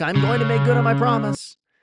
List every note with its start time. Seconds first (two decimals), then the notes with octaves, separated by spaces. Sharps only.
0.15 C#3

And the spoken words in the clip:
I'm going to make good on my promise.